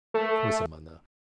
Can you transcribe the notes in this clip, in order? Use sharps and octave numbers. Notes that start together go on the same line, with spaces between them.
A3